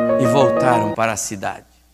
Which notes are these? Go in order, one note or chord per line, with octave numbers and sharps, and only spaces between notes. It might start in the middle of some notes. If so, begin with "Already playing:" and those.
Already playing: A#2 D#5
C#5
A#2 D#5
C#5
E3 D#5
A#5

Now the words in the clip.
e voltaram para a cidade.